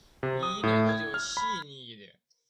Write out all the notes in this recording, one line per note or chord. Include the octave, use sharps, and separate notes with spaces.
C3
D#6
A2
G#6
F6
B5